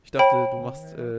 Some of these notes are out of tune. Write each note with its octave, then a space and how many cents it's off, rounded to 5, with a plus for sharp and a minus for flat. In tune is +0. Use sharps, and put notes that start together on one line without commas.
C#5 -40 G5 +0 B5 -15